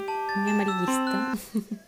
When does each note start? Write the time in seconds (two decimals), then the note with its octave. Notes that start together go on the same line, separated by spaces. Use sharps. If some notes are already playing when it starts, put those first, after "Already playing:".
Already playing: G4
0.08 A5
0.29 A6
0.48 E7
0.68 E6
0.88 C4 C6
1.07 F#6